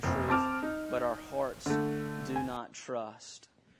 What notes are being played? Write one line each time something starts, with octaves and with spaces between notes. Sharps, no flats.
F1 A#1
C4 A5 D6 F6
D#4
D3 A3
G#5